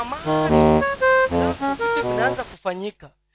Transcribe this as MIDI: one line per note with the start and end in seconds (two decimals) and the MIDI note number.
0.25 0.46 51
0.47 0.80 39
0.81 0.93 73
1.01 1.25 72
1.29 1.51 41
1.61 1.73 61
1.80 2.01 70
2.02 2.33 47